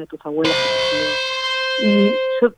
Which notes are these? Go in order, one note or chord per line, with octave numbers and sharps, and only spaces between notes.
C5 B5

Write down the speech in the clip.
de tus abuelas que te crió. Y yo